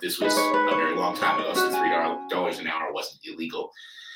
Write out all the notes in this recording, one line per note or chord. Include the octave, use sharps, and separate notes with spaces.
D#4 G#4 B4 D#5
C#5
B4
C#5
C#5
D#5
C#4 F#4
G#5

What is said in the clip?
This was a very long time ago, so three dollars an hour wasn't illegal.